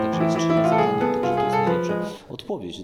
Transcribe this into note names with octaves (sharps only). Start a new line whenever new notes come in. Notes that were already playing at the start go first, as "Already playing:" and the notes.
Already playing: A2 C5
E3
E4
E3 E4
E4
A2
F4
A4
C2 G#4
B3 A4
C2 F4
G#4
C2
A4
F3 B4
G#3